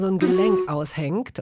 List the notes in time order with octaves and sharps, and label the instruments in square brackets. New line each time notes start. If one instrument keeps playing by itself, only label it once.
[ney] D#4
B3
F#4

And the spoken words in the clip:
so ein Gelenk aushängt